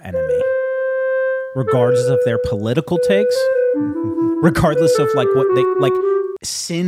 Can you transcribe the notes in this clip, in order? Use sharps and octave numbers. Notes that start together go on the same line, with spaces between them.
C5
B4
C5
A4
B4
B4
B4
B4
C5
B4
D4
E4
E4
E4
E4
B4
A4
G4
F#4
F#4
G4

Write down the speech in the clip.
enemy, regardless of their political takes, regardless of like what they like. Sin